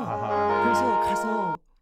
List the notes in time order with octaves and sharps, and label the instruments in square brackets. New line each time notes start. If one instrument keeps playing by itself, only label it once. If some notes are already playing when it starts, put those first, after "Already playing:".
Already playing: [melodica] C#4
G#3
G#3 G#4
F4 A#4
G#3
F4
G#3
G#3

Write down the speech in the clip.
아하. 네. 그래서 가서